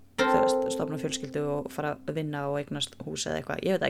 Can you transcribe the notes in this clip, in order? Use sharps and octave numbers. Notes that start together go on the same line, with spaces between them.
C4 A4 A#4 C5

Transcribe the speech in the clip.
þau veist, stofna fjölskyldu og fara að vinna og eignast hús eða eitthvað, ég veit